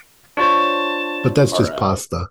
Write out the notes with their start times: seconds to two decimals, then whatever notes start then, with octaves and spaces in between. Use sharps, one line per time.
0.37 D4 F4 C5 C#5 A5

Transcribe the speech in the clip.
But that's just Alright. pasta.